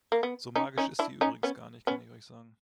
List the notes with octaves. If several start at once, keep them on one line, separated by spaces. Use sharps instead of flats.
A#3
B3
C#4 D#4
C#4 D#4
D4 E4
C#4 D#4
B3 C#4
B3 C#4